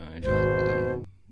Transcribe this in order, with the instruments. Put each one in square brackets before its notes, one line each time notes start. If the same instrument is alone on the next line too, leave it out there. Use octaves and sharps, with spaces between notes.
[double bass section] G#1 [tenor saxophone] B2 [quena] C5